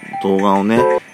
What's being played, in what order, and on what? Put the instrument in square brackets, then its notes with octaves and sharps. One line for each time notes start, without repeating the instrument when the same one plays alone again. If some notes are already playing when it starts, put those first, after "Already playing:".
[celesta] G5
[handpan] F#4 A4 [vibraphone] C5 [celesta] D5 B5 G6